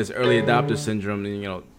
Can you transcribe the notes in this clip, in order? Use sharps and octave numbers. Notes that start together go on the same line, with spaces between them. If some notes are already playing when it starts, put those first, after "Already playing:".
D3 G#4 A4 C#5 B5